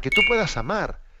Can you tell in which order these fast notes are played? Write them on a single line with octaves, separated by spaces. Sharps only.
C#7 F7 D7